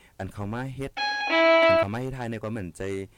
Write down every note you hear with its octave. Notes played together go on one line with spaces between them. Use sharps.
G#5
E4